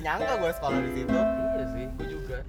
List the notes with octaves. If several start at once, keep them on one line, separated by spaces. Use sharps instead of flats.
C5 D5 E5 G5
C4 D4 F4 G4 G#4 B4
A3 C4 C5 E5
G4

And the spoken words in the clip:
nyangka gue sekolah di situ. Iya sih gue juga.